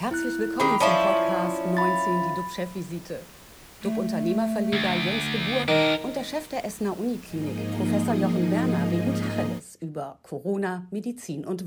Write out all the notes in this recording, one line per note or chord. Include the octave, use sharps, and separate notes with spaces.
E4 F#6
D#3 G#3 G4 B5
F3 C#4 E4 D5 A5 C#6
B5 A6
A3
D2
D#3 D4 A#4
G#2 F3 A#3 D#4 G#4 D#5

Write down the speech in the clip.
Herzlich willkommen zum Podcast 19, die DUB-Chefvisite. DUB-Unternehmerverleger Jens de Boer und der Chef der Essener Uniklinik, Professor Jochen Werner, reden Tacheles über Corona, Medizin und